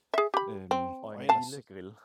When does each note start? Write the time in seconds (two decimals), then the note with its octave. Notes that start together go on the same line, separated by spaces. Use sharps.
0.14 G#4 E5
0.34 G4 B5
0.71 C4
1.29 F5 A5